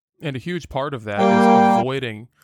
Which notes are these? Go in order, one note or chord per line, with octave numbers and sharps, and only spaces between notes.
G3 A#3 G5